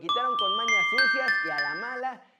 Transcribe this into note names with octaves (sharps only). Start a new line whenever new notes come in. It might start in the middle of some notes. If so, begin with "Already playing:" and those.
D6
G7
C7
G6
A6
A6